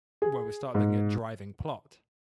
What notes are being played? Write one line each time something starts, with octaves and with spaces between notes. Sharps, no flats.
G#4
G#2